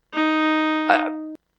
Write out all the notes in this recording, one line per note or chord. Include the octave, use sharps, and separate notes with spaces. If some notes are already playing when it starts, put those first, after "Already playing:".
D#4